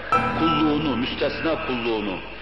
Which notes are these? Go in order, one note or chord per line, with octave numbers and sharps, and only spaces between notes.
D#1 B4 G5 E6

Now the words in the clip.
kulluğunu, müstesna kulluğunu,